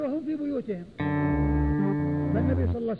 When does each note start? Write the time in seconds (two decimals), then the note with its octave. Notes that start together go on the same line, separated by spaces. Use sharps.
1.00 F#2 D3
1.32 C#2
1.79 G3
1.99 F2